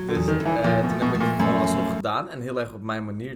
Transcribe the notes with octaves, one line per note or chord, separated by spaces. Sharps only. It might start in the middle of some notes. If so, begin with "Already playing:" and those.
Already playing: F#3
D3
E2
D#3
E2
E3
A#2 F3
B2
A3
B2
A3
A#2
F#2 A3
F3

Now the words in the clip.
Dus eh, toen heb ik het gewoon alsnog gedaan en heel erg op mijn manier.